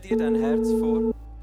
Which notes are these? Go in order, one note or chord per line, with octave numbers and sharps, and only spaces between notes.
A#3 A4